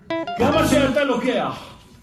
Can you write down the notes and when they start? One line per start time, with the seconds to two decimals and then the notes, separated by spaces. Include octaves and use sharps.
0.10 E4
0.27 F5
0.40 F#2 A#2
0.52 G#1 D#5 G#5
0.72 C4